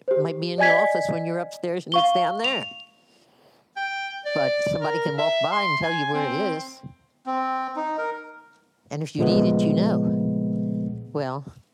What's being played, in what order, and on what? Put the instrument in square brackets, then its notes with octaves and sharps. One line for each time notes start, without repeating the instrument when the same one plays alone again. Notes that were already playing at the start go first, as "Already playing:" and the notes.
[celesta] G4 C5
D5 D#5 G#5 G#6 B6
F5 C#6 G7
F7
[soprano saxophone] G5
D5
A#4
E5
C6
G#5
C4
[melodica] C4
D#4
A#4
[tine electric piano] A#2 C#3 F3 G#3 A3 B3